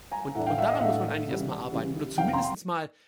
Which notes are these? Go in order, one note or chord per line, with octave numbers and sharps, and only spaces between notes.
G#5 A#5
A2 E3 A3 D4 E5 F#5
F5 G5
E5 F#5
D#5 F5
A2 E3 A3 D4 E5 F#5
C#3 E3 G3
C#3 E3 G3
F2 C3 D#3 F5 G5
A#5 C6